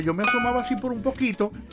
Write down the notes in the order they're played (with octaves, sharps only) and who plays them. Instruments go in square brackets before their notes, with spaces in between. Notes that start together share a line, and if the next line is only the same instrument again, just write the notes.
[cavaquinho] F#5 D#6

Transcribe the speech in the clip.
Yo me asomaba así por un poquito